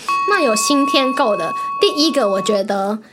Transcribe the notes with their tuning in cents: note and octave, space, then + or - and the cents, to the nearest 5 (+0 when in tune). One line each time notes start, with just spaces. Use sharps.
C#6 +10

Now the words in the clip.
那有新添购的，第一个我觉得